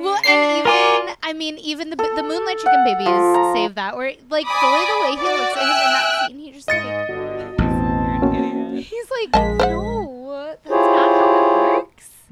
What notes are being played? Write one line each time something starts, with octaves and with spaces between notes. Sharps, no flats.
D4 C7
F4 A#4 D5 G#5 D6
A4
F#5
F3
A#5
D5 G#5 B5 D6 D#6
F#4 D5
E5 G5 G#5 E6 F#6
G#2 D#5 A6 C#7
G1 D3 F#4
A1 E2 B2 B3 C4 A5
A#3 C#4 F#4
A#1 G#3 A#3 D#5 A5 B6
C5 D5 F#5
E4 F4 G4 G#4 C5 C#5